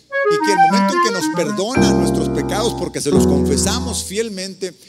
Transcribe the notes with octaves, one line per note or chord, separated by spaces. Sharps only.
C#5
G#4
D#4
G5
G3
F4
A#4
D#4
F3
G#3
C2 A#3 C#4 F4 G6 D7
E2 F#3